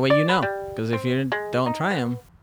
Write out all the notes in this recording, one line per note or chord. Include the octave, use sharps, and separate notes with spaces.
D5
B4
G3
C4
G#3
D#4
B3